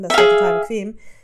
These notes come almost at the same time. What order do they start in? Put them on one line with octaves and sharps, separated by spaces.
E5 F5 G#4